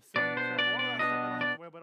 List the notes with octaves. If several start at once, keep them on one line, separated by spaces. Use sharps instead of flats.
B2 B3 D4 D5
C5
D5
D5
B2 B3 D4 D#5
D5